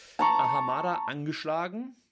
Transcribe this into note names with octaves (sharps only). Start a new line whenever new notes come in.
A5 A#5 C#6